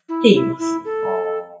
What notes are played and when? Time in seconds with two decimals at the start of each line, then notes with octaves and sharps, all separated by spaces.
0.09 E4
0.34 E4
0.59 E4
0.85 A4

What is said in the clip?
言います。あー